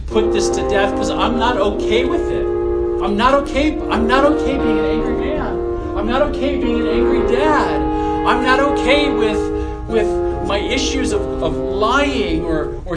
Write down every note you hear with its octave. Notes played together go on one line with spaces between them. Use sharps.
A#2 C4
C3
D#3
C3
D#3
C3
A#2 G#4
A#2
G#2 F4
G#2
D#3
C3
D#3
F3
D#3
C3 F4
A#2
A#2
G#2
F2
G#2 A#4
A#2
A#2 G#4
C3
D#3 G#4
F3 G#4
F2
G#2
A#2
C3
D#3
C3
C3 G#4
A#2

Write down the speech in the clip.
put this to death because I'm not okay with it. I'm not okay I'm not okay being an angry man. I'm not okay being an angry dad. I'm not okay with with my issues of, of lying or, or